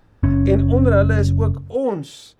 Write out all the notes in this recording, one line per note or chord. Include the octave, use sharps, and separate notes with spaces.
F#1 C#4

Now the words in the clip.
En onder hulle is ook ons.